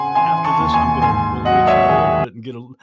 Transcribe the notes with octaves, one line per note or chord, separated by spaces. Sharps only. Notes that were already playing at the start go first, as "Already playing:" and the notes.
Already playing: C#3 C4 F#5 G#5 C6
E3 G#5 C6
A5 C#6
D#2
G#5 C6
G#2 G#5 C6
F#3 D#5 F#5
C#5 E5
D#3 G#4